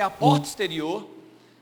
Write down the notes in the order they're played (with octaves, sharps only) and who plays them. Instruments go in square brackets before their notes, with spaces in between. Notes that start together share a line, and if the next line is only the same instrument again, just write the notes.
[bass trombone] D3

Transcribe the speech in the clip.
a porta exterior,